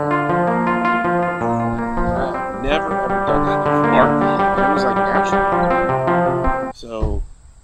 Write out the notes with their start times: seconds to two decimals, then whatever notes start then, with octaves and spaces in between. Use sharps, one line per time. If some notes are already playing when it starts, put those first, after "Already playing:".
Already playing: D3
0.11 F4
0.29 F3
0.47 A#3
0.67 F4
0.85 F4
1.05 F3
1.23 F4
1.41 A#2
1.60 F4
1.79 A#3
1.97 F3
2.16 G3
2.34 C4
2.54 G3
2.71 G3
2.91 G3
3.10 G3
3.28 D3
3.47 G3
3.66 D3
3.84 A#3
4.02 D3
4.21 G3
4.39 G3
4.58 G3
4.77 G3
4.96 G3
5.15 G3
5.32 G3
5.52 F3
5.70 C4
5.89 C3
6.07 F3
6.26 C3
6.44 C4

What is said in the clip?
airplane. Yeah. Yep. I, I've never ever done that before, Yeah. and it was like natural. Yeah. So,